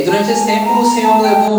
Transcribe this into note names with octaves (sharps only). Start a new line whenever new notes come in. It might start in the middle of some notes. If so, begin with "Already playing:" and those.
A5
G#5
A5
A#5
A#5
A5
G5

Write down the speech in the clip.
e durante esse tempo o Senhor levou